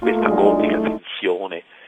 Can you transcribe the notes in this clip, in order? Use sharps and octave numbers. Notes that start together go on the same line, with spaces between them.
A#3 F4
A3
G#3
D4
F#3 D#4
G#3
A3 E4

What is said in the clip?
questa gotica finzione